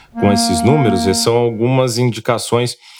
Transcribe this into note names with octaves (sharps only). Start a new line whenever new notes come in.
A#3
A#3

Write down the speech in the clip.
com esses números são algumas indicações,